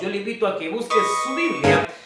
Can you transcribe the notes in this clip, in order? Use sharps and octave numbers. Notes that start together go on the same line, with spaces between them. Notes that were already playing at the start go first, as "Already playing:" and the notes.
B4 D#5 C#6
G2 D3 A#3 C#4 G#4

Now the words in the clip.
Yo le invito a que busque su Biblia